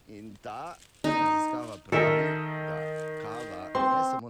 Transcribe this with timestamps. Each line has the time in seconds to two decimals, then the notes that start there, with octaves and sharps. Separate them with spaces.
1.04 D#4
1.92 D#3 A4 A#4 D#5 E5
3.75 C4 C6